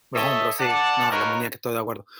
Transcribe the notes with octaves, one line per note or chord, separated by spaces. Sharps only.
A4 C#5 D#5 E5
D5 F#5 A5
D#4 F4 F#4 A#4 B4 C#5